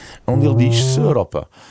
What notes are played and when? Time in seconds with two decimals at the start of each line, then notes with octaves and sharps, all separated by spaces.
0.33 A2
0.56 A#2
0.81 C3
0.98 D3